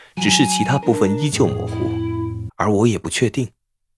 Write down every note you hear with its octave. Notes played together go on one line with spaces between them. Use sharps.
F#3 G#5
D4 A#4
F2 A2 G#4
E4